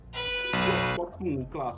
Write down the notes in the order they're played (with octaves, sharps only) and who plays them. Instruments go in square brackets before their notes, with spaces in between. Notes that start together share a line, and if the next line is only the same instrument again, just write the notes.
[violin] B4
[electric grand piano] B1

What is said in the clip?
o Xbox One, o clássico?